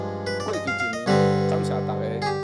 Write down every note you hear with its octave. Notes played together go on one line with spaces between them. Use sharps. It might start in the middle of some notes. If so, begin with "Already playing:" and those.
Already playing: G2 F3 G#3 D4
B4
D5
D#5
F5
F5
D#5
G2 D3 G3 C4 B4
G#4
G4